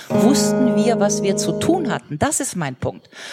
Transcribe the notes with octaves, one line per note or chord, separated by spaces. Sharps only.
D#2 G#3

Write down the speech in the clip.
wussten wir, was wir zu tun hatten. Das ist mein Punkt.